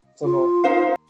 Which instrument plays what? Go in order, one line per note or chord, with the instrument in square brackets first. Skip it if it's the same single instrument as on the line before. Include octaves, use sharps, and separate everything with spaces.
[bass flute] F4
[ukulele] D#4 C5 F5